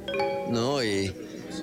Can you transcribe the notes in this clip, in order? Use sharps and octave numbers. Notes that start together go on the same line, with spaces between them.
C#5
G4
G#5